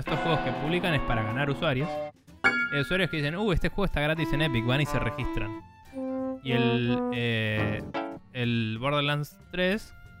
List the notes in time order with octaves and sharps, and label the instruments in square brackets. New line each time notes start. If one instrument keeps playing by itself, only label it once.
[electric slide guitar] C#3 B3 E4 [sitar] F3 B4 [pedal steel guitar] C5 E5 F#5
[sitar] C3 E3
[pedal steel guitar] C#5
[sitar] D3
[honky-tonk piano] F6 G#6 C#7
[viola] E4
D3
E4
[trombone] C4
A#3
B3
[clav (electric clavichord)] E2 G#2 D3 G3
C#4 E4 A4 E5 F5 G5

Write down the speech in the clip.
estos juegos que publican es para ganar usuarios. Hay usuarios que dicen, uh, este juego está gratis en Epic, van y se registran. Y el, eh, el Borderlands 3,